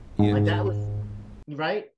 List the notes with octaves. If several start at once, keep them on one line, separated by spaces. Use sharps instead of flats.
G#2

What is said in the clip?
Yeah. Like that was right?